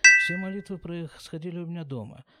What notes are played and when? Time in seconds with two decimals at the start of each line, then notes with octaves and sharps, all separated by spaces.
0.04 G6 B6 E7